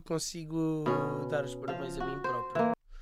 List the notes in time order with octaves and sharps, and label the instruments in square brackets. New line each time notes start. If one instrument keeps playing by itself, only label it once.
[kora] B2 C#4
F3 F5
F#4
C5
E3 A#3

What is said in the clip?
consigo dar os parabéns a mim próprio,